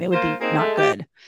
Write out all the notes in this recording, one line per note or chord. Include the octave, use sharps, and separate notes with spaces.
A#3 F4 C5
A#3 C4 D#4 G#4
G#3 A3
G4